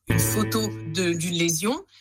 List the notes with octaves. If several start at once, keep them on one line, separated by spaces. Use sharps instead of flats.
A2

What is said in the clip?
une photo d'une lésion,